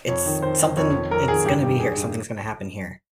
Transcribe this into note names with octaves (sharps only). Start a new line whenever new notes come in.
F2 C#5
D#3
D#3 C5
D#3
F2 C#5
D#3
F2 A#4
D#3 G#4
G2 G4
G2 G4
G2 G#4
G2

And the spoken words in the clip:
It's something. It's gonna be here. Something's gonna happen here.